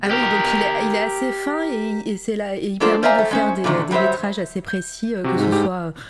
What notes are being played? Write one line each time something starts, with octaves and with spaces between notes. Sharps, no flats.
G4 A#4
F#3 A#3 D4 F4 A4 C5
C5 D5 E5 F5 G#5 A#5
A3
G#3 C#4 C5
A#2 D3 D#3 F#3 A3
F#3 G3 G4 C5 E5
G6
C3 F#4 G4
G#2
G2 G4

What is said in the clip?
Ah oui, donc il est, il est assez fin et, et c'est là, et il permet de faire des, des lettrages assez précis, euh, que ce soit euh,